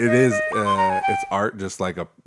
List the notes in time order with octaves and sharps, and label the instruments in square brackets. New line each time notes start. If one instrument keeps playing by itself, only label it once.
[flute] D#5
D#5
D6
C6
A#5
G#5
G5